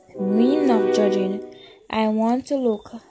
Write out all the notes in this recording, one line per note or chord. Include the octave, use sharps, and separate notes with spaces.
B2 D#4 F#4 G4 B4